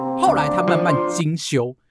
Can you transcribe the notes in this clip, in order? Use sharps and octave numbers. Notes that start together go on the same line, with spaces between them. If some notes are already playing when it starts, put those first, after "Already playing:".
Already playing: C3 A#3 C4
D2 D4
D4
F3
C5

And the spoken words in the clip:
后来他慢慢精修，